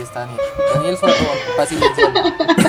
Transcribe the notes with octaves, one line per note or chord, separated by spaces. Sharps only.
C#5
C#5
D5
C#5
D5
C#5
C5
B4